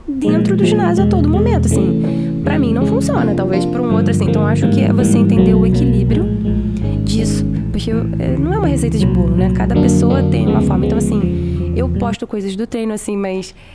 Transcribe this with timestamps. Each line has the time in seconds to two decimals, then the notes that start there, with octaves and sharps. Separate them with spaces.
0.24 A#2 F3 G#3
0.61 A#2 F3 G#3
0.97 E2 B2 G#3
1.34 E2 B2 G#3
1.71 C3 E3 A3 C#4
2.07 C3 E3 A3 C#4
2.43 F2 C#3 E3 G#3 C#4
2.80 F2 C#3 E3 G#3 C#4
3.16 C3 F3 A#3 D4 F4
3.53 C3 F3 A#3 D4 F4
3.89 G2 D3 F3 A#3
4.26 G2 D3 F3 A#3
4.62 G#2 E3 G3 A#3
4.99 G#2 E3 G3 A#3
5.36 B1 B2 F#3 A#3
5.72 B1 B2 F#3 A#3
6.08 A#1 A2 F3 G#3
6.45 A#1 A2 F3 G#3
6.81 G#1 G#2 D#3 G#3 C#4
7.18 G#1 G#2 D#3 G#3 C#4
7.55 A#1 A2 E3
7.91 A#1 A2 E3
8.28 D2 C#3 E3
8.64 D2 C#3 E3
9.00 C2 A#2 F#3
9.37 C2 A#2 F#3
9.74 F2 D3 F#3 A#3 D4
10.10 F2 D3 F#3 A#3 D4
10.47 D2 C#3 F3 G#3 B3
10.83 D2 C#3 F3 G#3 B3
11.20 E2 C#3 F3
11.56 E2 C#3 F3
11.94 A#2 G3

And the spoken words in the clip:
dentro do ginásio a todo momento, assim. Para mim não funciona, talvez para um outro assim. Então acho que é você entender o equilíbrio disso, porque é, não é uma receita de bolo, né? Cada pessoa tem uma forma. Então assim, eu posto coisas do treino assim, mas